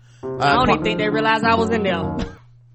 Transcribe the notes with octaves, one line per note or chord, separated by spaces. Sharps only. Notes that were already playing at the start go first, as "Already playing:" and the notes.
C3
C3
D2
D#3
F3
D3
D3
D3
F#2
F#3
F#3
F#2
D#2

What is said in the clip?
I Uh, don't Cl- even think they realized I was in there.